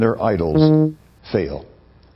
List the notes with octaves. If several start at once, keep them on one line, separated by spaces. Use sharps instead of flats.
D#3